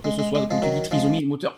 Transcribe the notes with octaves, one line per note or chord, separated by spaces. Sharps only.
G#3
G#3
G#3
F3 G#3
D#3 F#3
F3 G#3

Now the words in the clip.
que ce soit, comme tu dis, trisomie, le moteur.